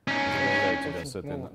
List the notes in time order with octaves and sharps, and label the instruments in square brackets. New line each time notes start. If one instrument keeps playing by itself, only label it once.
[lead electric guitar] C#4 D#4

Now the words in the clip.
Поздравляю тебя с этой молод.